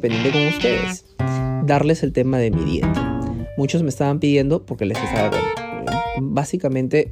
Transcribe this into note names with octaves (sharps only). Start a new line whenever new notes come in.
C2 F3
D4
F#3
C3
D2 D#3 E3
F#1 E2 D#3 E3 G3 D#4
F1 E2 A#2 E3 C#4 C#5
A#2 B3 C4
D#3 A#3 F#4
A4 A#4
A#3
A#4 F5